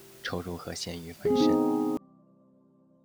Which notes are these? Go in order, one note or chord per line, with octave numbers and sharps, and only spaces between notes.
G#4
C4
B3
D#4